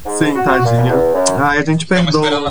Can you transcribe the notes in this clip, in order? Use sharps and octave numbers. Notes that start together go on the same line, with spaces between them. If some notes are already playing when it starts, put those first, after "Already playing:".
G#2
F#4
A#2
E2
F#2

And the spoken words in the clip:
Sim, tadinha. Ai, a gente Estamos esperando perdoa.